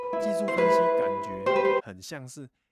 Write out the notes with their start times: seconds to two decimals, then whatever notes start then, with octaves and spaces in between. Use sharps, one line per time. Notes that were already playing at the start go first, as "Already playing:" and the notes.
Already playing: B4
0.13 E4
0.48 C5
0.57 E4 B4
1.02 B4
1.46 G4 C5
1.56 B4
1.65 C5